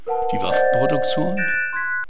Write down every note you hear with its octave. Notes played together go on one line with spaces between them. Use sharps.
A#4 B4 F#5 A5
C5 D5 D#5 F#5 G6 A6
F#6 G6 A6 A#6 D7 E7
C6 F#6 G#6 B6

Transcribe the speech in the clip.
die Waffenproduktion